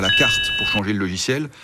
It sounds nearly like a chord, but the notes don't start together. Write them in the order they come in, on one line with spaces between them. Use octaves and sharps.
F#7 G#6 E7